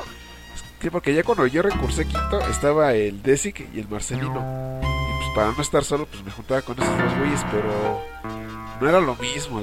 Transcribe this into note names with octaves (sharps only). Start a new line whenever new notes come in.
C#2 F3 E4 F#4 G#4
C5 E5
F#4 E5
C3
C#2 C6
A#1 F2 G#2 F3 E5 C#7
B1 F#2 F3 F6 A6
A#4 G5
A2
B4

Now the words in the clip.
Sí. Sí, porque ya cuando yo recursé quinto estaba el Desic y el Marcelino. Y pues para no estar solo, pues me juntaba con esos dos güeyes, pero no era lo mismo,